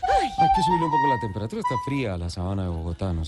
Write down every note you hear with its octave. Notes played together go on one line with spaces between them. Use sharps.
F#5
G5
G5
A5
A#5
B5
A#5
B5